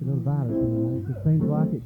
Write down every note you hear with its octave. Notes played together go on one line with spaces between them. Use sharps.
E3
G#3 C4 E4
G2
D#3 F#3 A3 C4